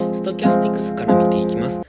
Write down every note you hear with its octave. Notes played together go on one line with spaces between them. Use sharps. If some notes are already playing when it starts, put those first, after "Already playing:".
Already playing: F3 G#3 C4
F3 G#3 C4 F5
F3 G#3 C4